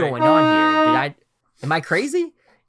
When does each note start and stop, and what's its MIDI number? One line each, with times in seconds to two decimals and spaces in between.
0.20 0.98 63